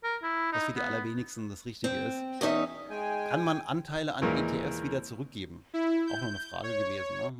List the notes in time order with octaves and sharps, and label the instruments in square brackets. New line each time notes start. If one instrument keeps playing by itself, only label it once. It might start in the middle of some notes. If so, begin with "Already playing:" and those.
[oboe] A#4
E4
D#4
B3
[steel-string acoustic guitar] C4
E2 C#4 D#4 E5
[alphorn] G#3 [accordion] G5 G#5
[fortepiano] D#2 A#2 E3 G#3 A#4
[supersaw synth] E4
G6
C#5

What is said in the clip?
das für die allerwenigsten das Richtige ist. Kann man Anteile an ETFs wieder zurückgeben? Auch noch eine Frage gewesen. Ne?